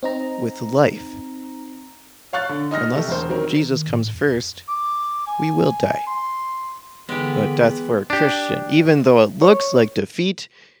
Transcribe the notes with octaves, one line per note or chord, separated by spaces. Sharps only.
C4 D#4 A#5
C#5 F5 C#6 F#6 A6
D3
D#4 D#5 F6 A#6
C3 A3
E1 C5
D#3 F#3 C4 A#4
D#3
A2
F2
D6
G#5
C6
D3 E3 G#3 B3 G4
D4 G4
C#5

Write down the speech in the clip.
with life. Unless Jesus comes first, we will die. But death for a Christian, even though it looks like defeat,